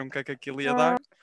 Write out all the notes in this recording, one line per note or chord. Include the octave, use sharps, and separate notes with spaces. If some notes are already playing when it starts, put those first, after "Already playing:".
B3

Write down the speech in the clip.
um que é que aquilo ia dar.